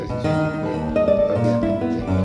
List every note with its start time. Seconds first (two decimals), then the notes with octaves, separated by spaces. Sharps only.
0.09 B2
0.24 D#3
0.54 D#4
0.74 D#2
0.96 D#5
1.08 D5
1.35 A#2
1.63 E4
1.81 B3
2.07 F#2